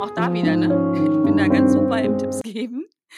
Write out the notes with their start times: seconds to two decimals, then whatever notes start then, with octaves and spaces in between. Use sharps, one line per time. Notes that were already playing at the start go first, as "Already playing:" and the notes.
Already playing: G#4
0.17 F3
0.43 G#2
0.70 C#4
0.97 D#3
1.24 G2
1.50 C4
1.77 C4
2.03 G#3